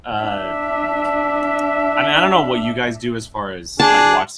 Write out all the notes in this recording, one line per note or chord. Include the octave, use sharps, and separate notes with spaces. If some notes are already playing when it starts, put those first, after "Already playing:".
D4 E5
D4 G#4 A5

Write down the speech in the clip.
uh, I mean, I don't know what you guys do as far as like watch